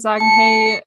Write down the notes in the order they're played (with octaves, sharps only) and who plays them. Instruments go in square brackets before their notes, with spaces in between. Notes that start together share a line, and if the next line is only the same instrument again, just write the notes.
[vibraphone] A5 [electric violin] C#7